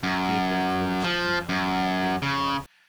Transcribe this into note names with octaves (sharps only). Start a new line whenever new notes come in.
F#2
F3
F#2
C#3